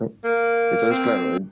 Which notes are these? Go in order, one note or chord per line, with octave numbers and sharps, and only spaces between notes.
A#3
C4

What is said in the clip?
¿no? Entonces, claro, eh,